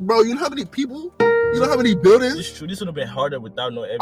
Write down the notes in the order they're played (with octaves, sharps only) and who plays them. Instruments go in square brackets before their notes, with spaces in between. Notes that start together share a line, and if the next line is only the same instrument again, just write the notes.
[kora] A#4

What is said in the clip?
bro. You know how many people? You know how many buildings? It's true. This would have been harder without no evidence.